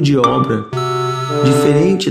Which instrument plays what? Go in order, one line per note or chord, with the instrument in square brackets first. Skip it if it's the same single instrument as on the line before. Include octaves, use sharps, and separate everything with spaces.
[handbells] D6
[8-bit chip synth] C3 E6 [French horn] F#4
[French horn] D3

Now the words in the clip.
de obra diferente